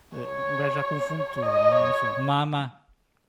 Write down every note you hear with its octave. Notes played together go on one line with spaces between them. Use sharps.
C#5
D#5
C#5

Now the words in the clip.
um gajo já confunde tudo, não é? Enfim. Mama.